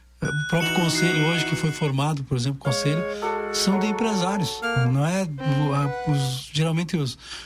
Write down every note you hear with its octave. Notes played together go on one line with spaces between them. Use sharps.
F#6
E3 D#4 F#4 C#7 E7 F#7
F#6 C7
G#3 C#5 F5
F#4 A4 D5
F#3 A4
A#3 F6
C4
B4 F#5